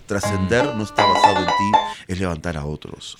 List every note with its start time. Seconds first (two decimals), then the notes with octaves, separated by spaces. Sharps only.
0.23 G#3
0.60 D4
0.98 G#3 B5
1.15 B5
1.24 A5
1.36 D4
1.48 B5
1.73 G#3 A5